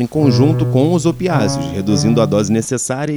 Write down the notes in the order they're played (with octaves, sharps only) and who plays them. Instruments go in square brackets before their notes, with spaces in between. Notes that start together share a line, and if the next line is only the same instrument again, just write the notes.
[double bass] B2
C#3
D3